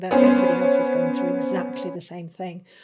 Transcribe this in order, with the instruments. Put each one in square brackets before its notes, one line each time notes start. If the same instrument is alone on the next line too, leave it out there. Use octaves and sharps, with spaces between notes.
[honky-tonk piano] B3 C#4 C5